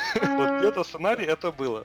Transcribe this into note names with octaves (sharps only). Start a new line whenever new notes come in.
C#4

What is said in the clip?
вот где-то сценарий это было.